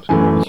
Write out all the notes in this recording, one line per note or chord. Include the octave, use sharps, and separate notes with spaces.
F#2 E3 A3 G#5